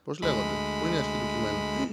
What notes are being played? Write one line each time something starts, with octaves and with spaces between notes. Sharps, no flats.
D2 G#3 B5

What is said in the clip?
Πώς λέγονται, Πού είναι η αρχή του κειμένου;